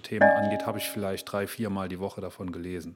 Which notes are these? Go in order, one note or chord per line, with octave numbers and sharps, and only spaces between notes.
C#4 D5 D#5 G#5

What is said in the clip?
Themen angeht, habe ich vielleicht drei, viermal die Woche davon gelesen.